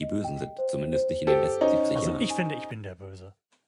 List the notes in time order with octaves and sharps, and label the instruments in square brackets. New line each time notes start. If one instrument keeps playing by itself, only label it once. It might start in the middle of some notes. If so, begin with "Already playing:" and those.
Already playing: [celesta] D#5
G5
C5
C5
[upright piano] G4 A4 [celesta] C5
[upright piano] C#4 D#4 [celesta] C5
[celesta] C#6
G#5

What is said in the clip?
die Bösen sind. Zumindest nicht in den letzten 70 Also Jahren. ich finde, ich bin der Böse.